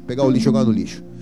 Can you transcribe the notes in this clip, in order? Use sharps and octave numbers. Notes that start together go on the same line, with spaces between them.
D4
A3
A3